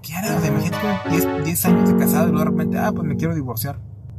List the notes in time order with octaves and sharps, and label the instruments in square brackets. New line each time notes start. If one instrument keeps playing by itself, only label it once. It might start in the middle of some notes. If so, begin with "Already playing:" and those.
[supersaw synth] G#2 D#3 G#3
D5 D#5 F#5 A5 B5 C#6
C#4 F#4 A4
[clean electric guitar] F#3 A#3 G#4